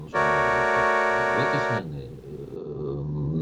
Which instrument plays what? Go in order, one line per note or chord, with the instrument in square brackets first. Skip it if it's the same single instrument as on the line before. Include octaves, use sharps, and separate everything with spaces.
[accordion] A3 F#4 A#4 C#5 D5